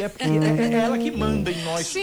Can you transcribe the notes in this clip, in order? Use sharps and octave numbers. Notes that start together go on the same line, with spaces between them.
D#3
A#3
D2